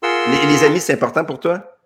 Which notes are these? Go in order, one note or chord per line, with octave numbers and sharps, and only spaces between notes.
F4 G#4 A#4 F#5 C6 E6